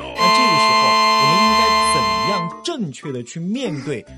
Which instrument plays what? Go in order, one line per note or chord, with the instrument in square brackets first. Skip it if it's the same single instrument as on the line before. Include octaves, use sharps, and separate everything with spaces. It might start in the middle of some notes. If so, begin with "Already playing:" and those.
[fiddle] A3 C6